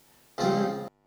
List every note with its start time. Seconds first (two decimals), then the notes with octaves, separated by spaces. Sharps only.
0.38 C#2 C#3 F3 C4 F4